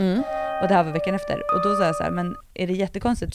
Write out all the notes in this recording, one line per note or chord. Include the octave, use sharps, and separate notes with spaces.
C#4 D#5 G5
D5
D#6